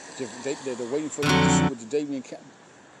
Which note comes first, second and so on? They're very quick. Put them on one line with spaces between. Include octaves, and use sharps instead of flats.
D3 F2 F#3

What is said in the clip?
they, they're waiting for to see what Jadeveon Camp.